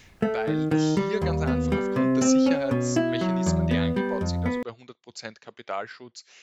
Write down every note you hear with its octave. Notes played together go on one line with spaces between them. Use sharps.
A3
D#3
D#3
G3
D#2
B3
G3
C3
C4
C#4
B2
E4
F#3
E2
B3
G3
F2
B3